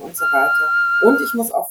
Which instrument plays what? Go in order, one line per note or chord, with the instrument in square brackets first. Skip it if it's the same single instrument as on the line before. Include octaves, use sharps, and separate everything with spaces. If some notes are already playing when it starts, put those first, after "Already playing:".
[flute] F6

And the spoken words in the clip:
und so weiter. Und ich muss auch